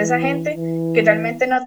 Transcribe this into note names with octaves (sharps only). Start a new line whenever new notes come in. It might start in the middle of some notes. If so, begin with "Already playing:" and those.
Already playing: E3
E3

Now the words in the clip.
esa gente que realmente no